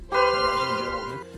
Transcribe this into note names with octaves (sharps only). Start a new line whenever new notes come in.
G4 B4 C5 C6 F6